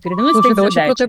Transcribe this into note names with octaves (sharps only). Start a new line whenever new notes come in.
B5
C#6
D6